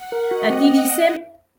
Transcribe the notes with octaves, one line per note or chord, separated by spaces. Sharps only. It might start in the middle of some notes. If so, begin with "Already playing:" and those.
Already playing: F#5
A#4
F#4 D#5
C4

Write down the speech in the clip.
Aquí dice,